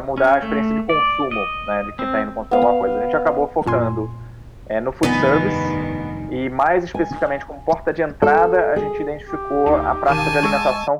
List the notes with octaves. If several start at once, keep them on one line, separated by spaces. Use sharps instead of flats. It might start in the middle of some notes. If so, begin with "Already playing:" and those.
C#4
A3
D5
D#5
C4
B3 F5
F#2 A#2 G#5 C6
F1 G2 D#3 B3 D#4 G#5
G#5
A4
G#4
G4
D2 D#4
E1 D#3 G#5 A5 D#7
G#3 C#6 E6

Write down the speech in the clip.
mudar a experiência de consumo, né, de quem está indo consumir alguma coisa, a gente acabou focando é, no food service e mais especificamente como porta de entrada, a gente identificou a praça de alimentação